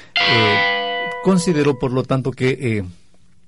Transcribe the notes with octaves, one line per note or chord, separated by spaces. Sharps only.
B4 F5